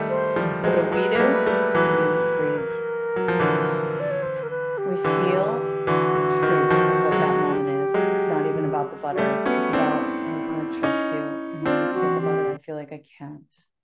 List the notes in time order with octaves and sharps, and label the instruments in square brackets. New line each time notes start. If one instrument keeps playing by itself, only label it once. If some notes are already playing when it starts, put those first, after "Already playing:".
Already playing: [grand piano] D#3 G3 A3
[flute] C5
[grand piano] F3 G3
[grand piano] F#3 G#3 [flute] C5
[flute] C5
[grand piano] F#3 G#3 [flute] B4
[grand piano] A#3
G3 A3
G3 A3
E3 F#3
[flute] A#4
[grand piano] F#3
F3
D3 E3
[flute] D5
C#5
C5
A#4
B4
G4
[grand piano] D3 E3
[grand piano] D3 E3 [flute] F#4
[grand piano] D3
D#3
D#3 F3
F#3 G#3
[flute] G4
[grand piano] F#3 G#3
[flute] F#4
[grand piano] G3 A3 [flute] G4
[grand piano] B3 C#4 [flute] F#4
[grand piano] C4 D4 [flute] E4
[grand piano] C#4 D#4
[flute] E4
[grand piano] C4 D4 [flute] F4
[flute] F#4
G4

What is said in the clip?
Mm-hmm. What do we do? We breathe. We feel the truth of what that moment is. It's not even about the butter. It's about, I want to trust you. And when you forget mm-hmm. the butter, I feel like I can't.